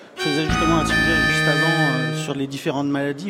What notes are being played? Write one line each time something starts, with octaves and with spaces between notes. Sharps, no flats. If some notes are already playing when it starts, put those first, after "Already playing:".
F#4 G5
A1 D#2 F#5 D#6
D#5 G5 A6
D#3